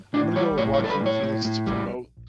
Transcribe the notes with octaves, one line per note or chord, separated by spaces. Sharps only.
A2 D4
G3 C#5
A2 C#5
C#5
G3 A4
B4
A2
C#5
A2
A2
G3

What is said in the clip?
I'm going to go with Joaquin Phoenix to promote